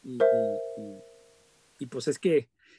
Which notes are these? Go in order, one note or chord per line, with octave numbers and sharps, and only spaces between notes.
A#4 C5 E5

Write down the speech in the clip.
y, y pues es que